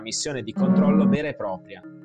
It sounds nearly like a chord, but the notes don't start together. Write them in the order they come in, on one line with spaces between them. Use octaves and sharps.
G3 F#3 A#3 A4 D#3